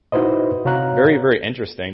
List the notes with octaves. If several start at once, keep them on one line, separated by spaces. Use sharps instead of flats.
D#4 E4 F#4 B4 C5 D#5
C3 F#4 C#5 F5 A#5 F#6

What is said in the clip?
very, very interesting.